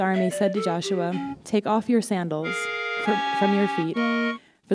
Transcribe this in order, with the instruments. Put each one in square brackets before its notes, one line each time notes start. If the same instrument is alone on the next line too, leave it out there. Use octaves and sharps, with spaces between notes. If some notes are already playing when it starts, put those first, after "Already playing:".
[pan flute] E5
D5
A4
G4
C#4
[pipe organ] G#4 A#4 F5
[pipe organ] C#4 G4 [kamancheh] G#5
[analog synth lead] A#3 [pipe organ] A#4 D#5 [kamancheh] C#6